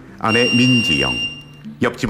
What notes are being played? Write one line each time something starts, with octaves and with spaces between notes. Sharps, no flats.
F7